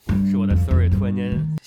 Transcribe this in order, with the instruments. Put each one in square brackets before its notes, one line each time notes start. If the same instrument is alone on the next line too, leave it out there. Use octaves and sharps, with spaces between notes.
[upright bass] G2
F2
F2
G2
D#3